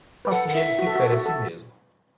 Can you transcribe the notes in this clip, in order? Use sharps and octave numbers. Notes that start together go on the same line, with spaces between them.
B4
A4 F#5
F#5
E4 E5
F#4
A4
F#4
A4
F#4
A4